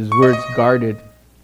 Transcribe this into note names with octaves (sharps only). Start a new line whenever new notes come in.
C#6
D#5
D#5